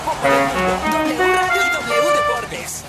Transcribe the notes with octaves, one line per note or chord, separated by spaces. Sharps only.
C#3
F#3
D#4
F#4
F5
D5